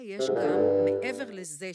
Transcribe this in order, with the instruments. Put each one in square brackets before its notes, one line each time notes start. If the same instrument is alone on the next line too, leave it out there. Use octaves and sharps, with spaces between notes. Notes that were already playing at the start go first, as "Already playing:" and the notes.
[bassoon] C3
G#2
A#2
D3
G2